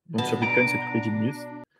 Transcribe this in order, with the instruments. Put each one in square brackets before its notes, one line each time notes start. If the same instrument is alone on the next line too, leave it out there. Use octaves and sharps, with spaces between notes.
[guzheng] B2 B3 A5 [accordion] D4
[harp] A#5 D7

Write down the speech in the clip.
Donc sur Bitcoin, c'est toutes les 10 minutes